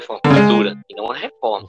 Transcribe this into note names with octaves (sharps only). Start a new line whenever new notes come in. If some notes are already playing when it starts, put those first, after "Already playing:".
D3
C#3
G#3